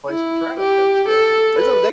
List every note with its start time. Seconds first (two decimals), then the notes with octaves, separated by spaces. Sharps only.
0.10 E4
0.60 G4
1.09 A4
1.59 B4